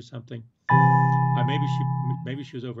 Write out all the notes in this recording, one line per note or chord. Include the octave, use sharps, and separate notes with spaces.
C3 E3 G#5 B5 A6